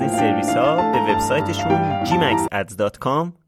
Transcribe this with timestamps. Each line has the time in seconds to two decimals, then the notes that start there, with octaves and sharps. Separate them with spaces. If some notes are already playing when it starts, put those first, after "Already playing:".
Already playing: A2 F3 A#3 F5 G5
0.13 F5
0.18 D4 G5
0.48 E3 F5
0.64 F5
0.78 A3 A5
0.94 A#5
1.09 G2 A5
1.40 G2
1.59 F5
1.70 G3 G5
1.90 F5
2.01 E2
2.12 A5
2.31 E3 A#5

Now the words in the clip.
این سرویس ها به وبسایتشون gmaxads.com